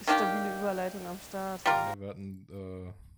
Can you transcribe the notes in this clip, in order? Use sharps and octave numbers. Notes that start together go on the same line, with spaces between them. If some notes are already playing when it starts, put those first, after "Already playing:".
D#3 A#3 D4 G4
G3 A#3 F4 A#4